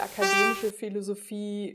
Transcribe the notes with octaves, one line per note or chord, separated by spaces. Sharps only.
G4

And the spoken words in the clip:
akademische Philosophie